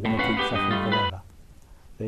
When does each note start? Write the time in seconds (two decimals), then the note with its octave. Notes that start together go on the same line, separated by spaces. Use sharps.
0.05 A2
0.19 C#4 B4 F5 F#5
0.37 B3 G4 B4
0.52 G2 D#5
0.71 G3 A3 F4
0.92 B4 B5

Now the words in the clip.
going to keep suffering forever.